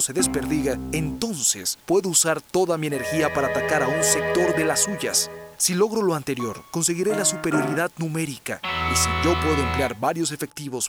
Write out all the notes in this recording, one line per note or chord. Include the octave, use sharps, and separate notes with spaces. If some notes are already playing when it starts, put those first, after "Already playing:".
C2 C4
E2 G#4 B4 D5 D#5
C#6
D#3 D#4 F4 F5
A1 C3 F#4 G4 F6
E2 F#3 B3 E6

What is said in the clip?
se desperdiga, entonces puedo usar toda mi energía para atacar a un sector de las suyas. Si logro lo anterior, conseguiré la superioridad numérica. Y si yo puedo emplear varios efectivos